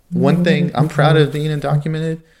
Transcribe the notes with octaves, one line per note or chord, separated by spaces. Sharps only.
F3
F#3
F3
F#3
F3
D#3
D3
D3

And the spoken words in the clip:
One thing i'm proud of being undocumented